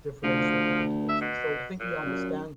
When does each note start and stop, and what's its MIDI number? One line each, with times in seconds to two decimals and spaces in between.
0.24 1.35 38
0.24 0.83 53
1.09 1.19 76
1.22 1.66 47
1.80 2.29 46
2.07 2.40 42